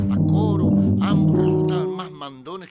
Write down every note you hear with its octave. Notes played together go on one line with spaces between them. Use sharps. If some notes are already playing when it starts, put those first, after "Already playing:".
Already playing: G2
D#3
F#3
G2
G2
D#3
F#3